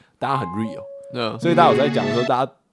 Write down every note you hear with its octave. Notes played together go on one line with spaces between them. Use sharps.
G#5 C6
C#5
C#3 A#3 F#4 G#4
E5 A5